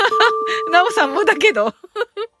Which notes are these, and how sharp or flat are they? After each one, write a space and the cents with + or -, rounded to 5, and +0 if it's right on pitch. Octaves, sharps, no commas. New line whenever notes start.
A4 +0 D6 +5